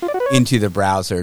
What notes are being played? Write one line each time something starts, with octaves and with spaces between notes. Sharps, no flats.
F4
D5
F#4
B4
C#5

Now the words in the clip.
into the browser.